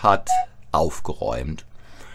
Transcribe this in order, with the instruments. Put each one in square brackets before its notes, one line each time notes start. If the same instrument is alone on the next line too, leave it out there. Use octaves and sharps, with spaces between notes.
[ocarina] F#5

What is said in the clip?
hat aufgeräumt.